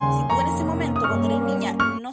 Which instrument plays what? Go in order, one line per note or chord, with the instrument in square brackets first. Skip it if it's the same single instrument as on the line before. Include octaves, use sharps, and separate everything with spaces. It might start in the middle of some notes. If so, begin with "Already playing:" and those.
Already playing: [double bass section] D#2 C#3 G3 [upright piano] G#5 C6
[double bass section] F2 C3 D#3 A#3 C#4 [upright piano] A#5 C#6
[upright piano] D#6
[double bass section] G2 G3 A#3 C#4 [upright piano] C#6 F6
[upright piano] C#6 F6